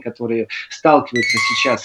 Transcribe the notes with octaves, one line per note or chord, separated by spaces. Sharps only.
B6
C#7
C7
C#6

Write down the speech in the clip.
которые сталкиваются сейчас